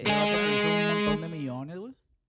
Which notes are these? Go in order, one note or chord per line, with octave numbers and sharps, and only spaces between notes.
G#3 G#4